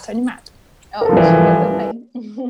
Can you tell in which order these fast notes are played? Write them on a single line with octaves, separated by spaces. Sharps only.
A#4 A4 F3 G3 E3